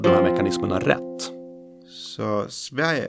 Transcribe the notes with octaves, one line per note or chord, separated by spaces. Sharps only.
F3 C4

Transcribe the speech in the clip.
de här mekanismerna rätt. Så Sverige